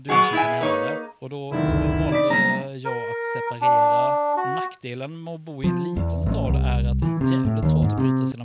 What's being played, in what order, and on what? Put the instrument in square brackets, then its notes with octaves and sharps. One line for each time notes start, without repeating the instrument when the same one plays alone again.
[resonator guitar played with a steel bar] F#3 F#4 G#4 [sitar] G#3 B3
[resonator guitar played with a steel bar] E4 E5 G#5
[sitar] A#3 D#4 [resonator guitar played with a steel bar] B4 C#5
[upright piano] F1 D3 D#3 [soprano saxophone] E4
[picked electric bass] F#1 C#2
[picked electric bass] D4 [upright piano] D#4 B5 B6 [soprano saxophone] D5
[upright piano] A#1 B6 [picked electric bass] F#3 G3 B3 [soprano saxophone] A#5
[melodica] A#4
D4
F#4
[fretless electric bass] F3
E2
A1
C2
E3
C3
A2
D#2
G#2
C3